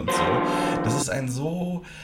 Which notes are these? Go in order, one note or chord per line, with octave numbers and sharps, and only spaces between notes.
D#3 F3 F#4 C5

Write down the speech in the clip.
und so. Das ist ein so,